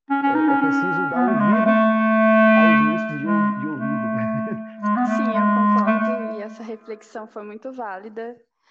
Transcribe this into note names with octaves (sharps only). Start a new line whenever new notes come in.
C#4
C#4
D#4
C#4
C#4
B3
A3
G#3
A3
A3
G#3
A3
G#3
B3
A3
G#3
A3
A3